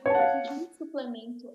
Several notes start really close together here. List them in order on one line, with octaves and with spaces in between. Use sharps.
C#5 A5 F#5 F5